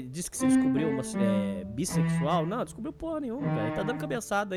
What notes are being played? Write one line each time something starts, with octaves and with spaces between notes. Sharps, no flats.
C4
A3
G3
E3
D#3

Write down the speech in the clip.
disse que se descobriu uma, é, bissexual. Não, descobriu porra nenhuma, cara. Ele tá dando cabeçada